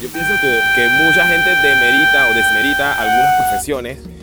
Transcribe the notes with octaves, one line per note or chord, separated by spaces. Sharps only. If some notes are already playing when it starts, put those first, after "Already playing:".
G5
F#5